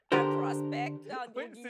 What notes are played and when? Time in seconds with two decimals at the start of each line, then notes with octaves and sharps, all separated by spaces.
0.12 D3 D4 G4 A#4 C5